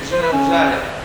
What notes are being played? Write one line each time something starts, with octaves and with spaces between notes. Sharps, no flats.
C5
B4
C#4